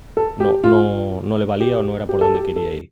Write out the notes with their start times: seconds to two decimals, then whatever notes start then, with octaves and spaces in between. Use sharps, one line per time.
0.17 A4
0.40 G4
0.64 F4
1.60 G4
2.09 G4
2.21 A4
2.35 G4
2.56 A4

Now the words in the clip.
no, no, no le valía o no era por donde quería ir.